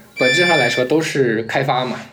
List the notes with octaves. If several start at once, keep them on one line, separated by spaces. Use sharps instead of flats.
A6 D7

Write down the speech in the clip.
本质上来说都是开发嘛，